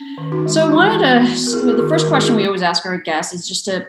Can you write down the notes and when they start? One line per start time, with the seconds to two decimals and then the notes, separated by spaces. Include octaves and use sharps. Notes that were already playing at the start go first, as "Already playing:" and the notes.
Already playing: C#4
0.18 D#3
0.32 D#4 F#4
0.46 G#3
0.61 F#4
0.72 E3 E4
0.99 E3
1.25 B3
1.47 A#4
1.52 B3 E4 G#4
1.68 G#4
1.72 F#4 A#4
1.79 D#3
1.93 F#4 A#4
2.04 G#3 A#4
2.13 E4 G#4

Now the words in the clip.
So I wanted to, the first question we always ask our guests is just to,